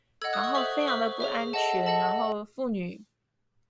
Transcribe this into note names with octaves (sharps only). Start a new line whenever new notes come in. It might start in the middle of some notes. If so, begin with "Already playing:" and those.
A4 D#5 F#5 E6 G#6
D#6 F#6
C#6 E6
A4 C5 E5 C#6 E6
C5 E5 C#6 E6
G#4 C#5 E5
A4 D#5 F#5 A5
A4 D#5 F#5 A5